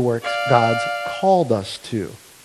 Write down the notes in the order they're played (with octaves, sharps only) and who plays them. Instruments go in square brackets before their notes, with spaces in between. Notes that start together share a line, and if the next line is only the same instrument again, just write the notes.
[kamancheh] D5 F5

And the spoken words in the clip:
work God's called us to.